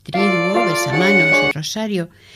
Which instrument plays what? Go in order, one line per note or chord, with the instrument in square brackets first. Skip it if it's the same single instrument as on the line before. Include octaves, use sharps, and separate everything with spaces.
[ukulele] F4 A4 F5 [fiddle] D5
[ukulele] F4 A4 F5
[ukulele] D4 G#4 C#5 [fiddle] F#5
[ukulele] D4 G#4 C#5